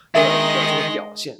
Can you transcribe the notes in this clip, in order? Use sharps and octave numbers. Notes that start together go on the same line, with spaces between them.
D#3 G#3 D4 A#4 D#5 E5